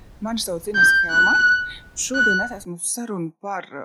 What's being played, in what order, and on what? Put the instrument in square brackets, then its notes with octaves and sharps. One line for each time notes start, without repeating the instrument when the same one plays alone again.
[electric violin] G6
F#6
F#6